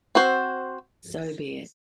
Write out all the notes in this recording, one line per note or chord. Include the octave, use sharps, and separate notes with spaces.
C4 F#4 C5